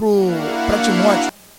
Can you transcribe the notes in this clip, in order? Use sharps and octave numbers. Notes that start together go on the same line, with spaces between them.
A#3 D4 E4 F#4 F5 F#5